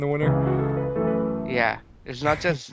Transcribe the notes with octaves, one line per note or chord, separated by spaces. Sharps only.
C#2 C#3 E3 B4
F#4
A4
B4
F#2 E3 A3 A4
B4